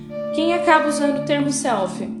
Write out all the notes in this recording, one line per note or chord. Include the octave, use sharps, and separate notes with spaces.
D5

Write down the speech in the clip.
Quem acaba usando o termo self?